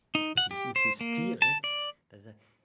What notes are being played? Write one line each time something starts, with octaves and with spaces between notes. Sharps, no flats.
D#4
F#5
G4
C5
A#3
A5
D5